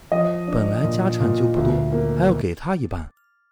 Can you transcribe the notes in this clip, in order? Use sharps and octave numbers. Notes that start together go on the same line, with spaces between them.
F3 D#5
D4
A#2
A#2
D2
A#3